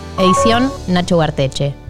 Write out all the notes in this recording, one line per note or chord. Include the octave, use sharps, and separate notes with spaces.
C#6
G5
C#5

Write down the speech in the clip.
Edición, Nacho Garteche.